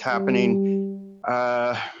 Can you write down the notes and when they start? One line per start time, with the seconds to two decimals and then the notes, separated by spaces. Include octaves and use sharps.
0.12 G3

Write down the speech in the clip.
happening. Uh,